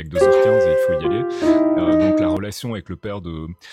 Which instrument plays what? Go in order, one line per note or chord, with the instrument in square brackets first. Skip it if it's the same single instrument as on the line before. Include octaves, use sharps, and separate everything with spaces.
[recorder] C#5
[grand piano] G4 [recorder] C5
[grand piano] F4
D#4
E4
D#4